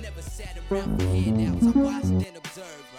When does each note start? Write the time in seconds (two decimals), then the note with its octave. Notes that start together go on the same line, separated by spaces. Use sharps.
0.71 G3
0.85 G#1
0.98 F#2
1.26 A2
1.46 F2
1.62 A#3
1.75 C#4
2.03 F#2